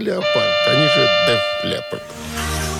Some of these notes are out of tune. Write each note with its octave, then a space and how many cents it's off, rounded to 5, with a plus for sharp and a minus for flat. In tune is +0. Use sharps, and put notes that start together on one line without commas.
D5 +25 F5 +0